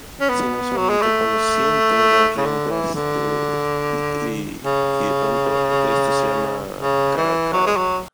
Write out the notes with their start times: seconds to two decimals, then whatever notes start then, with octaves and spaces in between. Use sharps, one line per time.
0.21 C#4
0.29 B3
0.77 F#3
0.89 G#3
1.02 A3
2.38 C#3
2.45 D3
2.70 E3
2.94 D3
4.64 C#3
6.80 C#3
7.17 E3
7.53 F#3
7.66 G#3
7.77 F#3